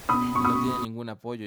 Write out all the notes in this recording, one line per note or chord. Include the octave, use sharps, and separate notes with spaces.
B2 B5 D#6
B2 C#6
B5 D#6
B2